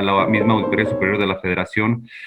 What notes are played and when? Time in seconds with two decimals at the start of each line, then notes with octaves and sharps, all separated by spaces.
0.18 C#2 C3 E3 C#5
0.35 C5
0.40 A4
0.63 E1 D#2 D#3 C5
0.86 C#5